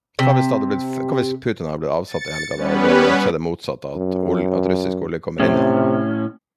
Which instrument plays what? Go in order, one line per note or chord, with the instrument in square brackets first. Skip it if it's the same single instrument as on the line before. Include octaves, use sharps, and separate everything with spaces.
[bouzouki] C3
[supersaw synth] A6 C#7
G3 B3 C#4 B4
[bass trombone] F#2
[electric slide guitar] A2 C#4 [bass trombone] C3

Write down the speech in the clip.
Hva hvis, blitt, hva hvis, Putin hadde blitt avsatt i helga, da, og du hadde vært sett det motsatte, at, at russisk olje kommer inn igjen da?